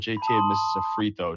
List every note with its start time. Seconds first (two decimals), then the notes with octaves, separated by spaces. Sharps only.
0.17 B5
0.22 A5
0.28 D#6
0.33 C6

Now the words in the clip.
JT misses a free throw.